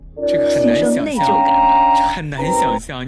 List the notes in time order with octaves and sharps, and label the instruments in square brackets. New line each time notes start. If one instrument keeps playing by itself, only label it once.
[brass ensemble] C#4 D#4 F4 A#4 D5
C#4 D4 F5 G5 A#5
F#2 C4 D#4 B4 A#5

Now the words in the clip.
这个很难想象内疚感吗？很难想象。